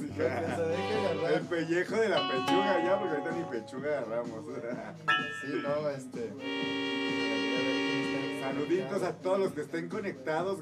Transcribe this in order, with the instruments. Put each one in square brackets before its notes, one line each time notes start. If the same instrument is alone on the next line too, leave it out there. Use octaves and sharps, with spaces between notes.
[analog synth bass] G2
[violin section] G4 B4 C#5
[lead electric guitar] F#4
[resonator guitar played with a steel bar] C#4
[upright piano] E6 G#6 A6 D#7 F7 F#7
[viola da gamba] C#4 G4 A#4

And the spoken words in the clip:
lo hija. que se deje El agarrar. pellejo de la pechuga ya, porque ahorita ni pechuga agarramos. Sí, no, este. A ver, voy a ver quién está aquí. Saluditos a todos los que estén conectados.